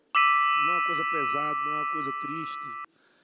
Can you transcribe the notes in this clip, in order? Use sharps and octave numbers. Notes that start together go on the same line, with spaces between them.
D6 E6 B6 D#7